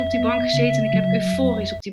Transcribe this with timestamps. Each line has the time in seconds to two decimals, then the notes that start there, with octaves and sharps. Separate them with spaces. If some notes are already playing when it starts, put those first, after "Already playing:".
Already playing: F2 E5
0.14 B3
0.53 C#3
0.94 F#3
1.34 F2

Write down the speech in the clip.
op die bank gezeten en ik heb euforisch op die